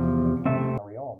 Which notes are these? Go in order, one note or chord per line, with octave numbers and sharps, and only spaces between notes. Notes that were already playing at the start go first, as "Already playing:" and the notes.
Already playing: E2 C3 F3
C3 F3 A3 C4 E5